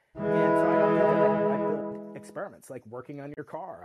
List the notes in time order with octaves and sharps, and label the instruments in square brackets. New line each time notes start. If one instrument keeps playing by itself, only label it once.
[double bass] E3 G#3